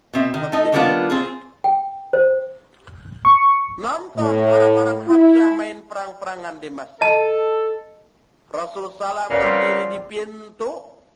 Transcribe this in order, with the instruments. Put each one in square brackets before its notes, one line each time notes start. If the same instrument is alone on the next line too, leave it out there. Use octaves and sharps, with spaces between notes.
[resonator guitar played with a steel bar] B2 C4 E5
D#3
A3 D#4 D#5
D#3 G3 A#3 B3 D4 F4
C4 F4 G#4
[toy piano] G5
C5
[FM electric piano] C#6
[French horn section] A2
E4
[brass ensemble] A4 [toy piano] D#5 A5
[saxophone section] C#3 A#3 B3 [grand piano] D5
[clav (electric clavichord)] G3 C4 F4